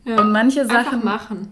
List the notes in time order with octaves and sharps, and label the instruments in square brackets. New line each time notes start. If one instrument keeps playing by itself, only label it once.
[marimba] D#6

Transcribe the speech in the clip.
Ja. Und manche Sachen, machen.